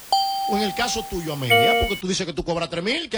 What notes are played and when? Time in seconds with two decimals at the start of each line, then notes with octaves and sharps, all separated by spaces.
0.12 G5
1.50 A#3 C#7 F#7